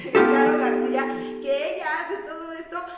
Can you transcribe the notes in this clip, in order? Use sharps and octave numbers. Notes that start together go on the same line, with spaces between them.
B3 D#4 F4 G4 A4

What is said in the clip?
Caro García, que ella hace todo esto,